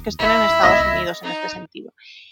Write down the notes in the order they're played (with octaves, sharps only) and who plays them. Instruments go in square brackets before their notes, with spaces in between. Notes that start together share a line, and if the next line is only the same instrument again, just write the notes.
[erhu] E4
[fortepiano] D#5
[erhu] D#4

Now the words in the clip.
que estén en Estados Unidos en este sentido.